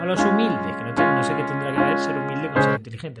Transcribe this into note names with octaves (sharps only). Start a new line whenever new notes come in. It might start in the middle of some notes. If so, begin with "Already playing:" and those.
Already playing: C#4
G#3 C#4 F4
G#3 C#4 F4
G#3 C#4 F4
C#3 G#3 C#4 G#4 C5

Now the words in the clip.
a los humildes, que no, sé qué tendrá que ver ser humilde con ser inteligente,